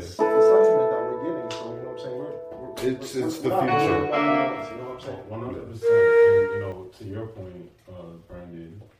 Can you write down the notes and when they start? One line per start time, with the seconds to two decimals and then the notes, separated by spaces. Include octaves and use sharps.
0.19 E4 A4 B4
3.67 D3 F#3 F#4
4.13 A#3 D4 E5
5.83 A#4